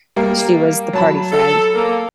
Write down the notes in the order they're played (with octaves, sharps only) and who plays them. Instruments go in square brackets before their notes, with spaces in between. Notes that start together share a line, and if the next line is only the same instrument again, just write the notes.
[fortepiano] G3 A#3
F#3 A5 B5
[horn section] A4
A#3